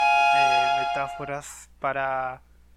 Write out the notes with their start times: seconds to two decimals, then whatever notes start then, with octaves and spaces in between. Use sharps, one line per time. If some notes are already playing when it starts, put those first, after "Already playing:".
Already playing: F5 G#5